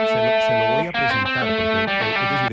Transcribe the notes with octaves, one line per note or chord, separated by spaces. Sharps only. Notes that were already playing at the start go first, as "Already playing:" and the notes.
Already playing: A3
A#3
C4
C4
A3
G3
A3
G3